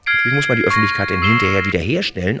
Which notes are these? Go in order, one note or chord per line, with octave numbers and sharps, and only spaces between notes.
F6 G#6 C7 D7
C#6 G#6 A#6
E6 C7 E7 G7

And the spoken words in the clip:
Natürlich muss man die Öffentlichkeit dann hinterher wiederherstellen.